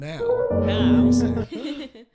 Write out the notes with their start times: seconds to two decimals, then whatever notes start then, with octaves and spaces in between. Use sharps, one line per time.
0.19 A#4
0.29 B4
0.39 C#5
0.50 F#1 D5
0.77 E2 B2